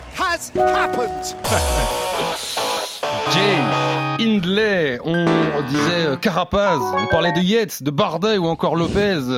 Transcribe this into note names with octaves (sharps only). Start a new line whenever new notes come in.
F#4 D#5 F#5
C#3 D#4 G#4 G5 D#6
G6
A3 A#3 D4 E4 F#4 G4
D#2
A2 D3
F3
A#5 B5
F#4
C#5 G#5 C#6
D5 G6
F5 A5 A#6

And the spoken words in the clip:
has happened. Jay Hindley, on disait Carapaz, on parlait de Yates, de Bardet ou encore Lopez